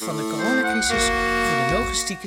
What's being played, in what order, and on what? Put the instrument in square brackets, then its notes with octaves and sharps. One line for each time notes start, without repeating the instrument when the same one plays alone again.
[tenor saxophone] A2
[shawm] C5
F#5
[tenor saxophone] A#3 [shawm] F#4